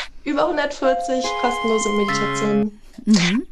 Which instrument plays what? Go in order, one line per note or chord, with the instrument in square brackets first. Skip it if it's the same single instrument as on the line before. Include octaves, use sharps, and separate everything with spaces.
[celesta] F5
[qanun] G#4 B4 [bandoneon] C6
[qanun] C#3 [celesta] E6 A6 B6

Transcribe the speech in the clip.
über 140 kostenlose Meditationen mhm.